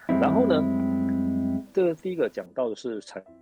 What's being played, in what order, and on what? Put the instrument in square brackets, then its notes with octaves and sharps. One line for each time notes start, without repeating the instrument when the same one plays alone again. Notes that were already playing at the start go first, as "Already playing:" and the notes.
[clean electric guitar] F#2 G3 G#3 C4 E4